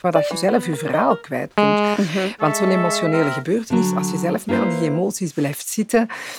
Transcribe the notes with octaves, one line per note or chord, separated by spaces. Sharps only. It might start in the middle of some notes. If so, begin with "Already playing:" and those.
D5
E3
B3
A#4
D#5
A#4
G#3
G#3 A4 E5 C#6
C4 A#4
D3 F#3
A#3 E4 G#4 B4 C5